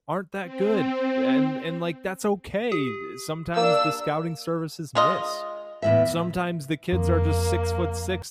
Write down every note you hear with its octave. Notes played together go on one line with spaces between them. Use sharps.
C4
G4
A#3 D4 E6
G#3 F4 D#5
E2 A2 E5
F2 A#3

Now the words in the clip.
aren't that good and and like that's okay. Sometimes the scouting services miss Sometimes the kids are just six foot six,